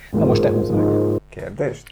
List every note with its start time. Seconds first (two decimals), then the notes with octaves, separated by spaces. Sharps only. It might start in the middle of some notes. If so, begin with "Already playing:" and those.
0.13 G#1 G#2 F3 A#3
0.70 G#2 F3 A#3 D#4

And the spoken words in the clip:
Na most te húzol egyen. Kérdést?